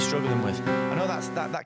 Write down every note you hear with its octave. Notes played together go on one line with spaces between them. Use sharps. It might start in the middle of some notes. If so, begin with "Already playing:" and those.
Already playing: B2 G3 C4
B2
G3 C4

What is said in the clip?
struggling with. I know that's that that